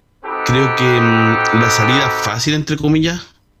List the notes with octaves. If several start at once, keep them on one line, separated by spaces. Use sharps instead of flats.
C4 D#4 F#4 G4 A4 B4